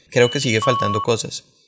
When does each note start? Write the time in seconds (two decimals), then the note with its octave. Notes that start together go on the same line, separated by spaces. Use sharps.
0.22 F#7
0.62 C#6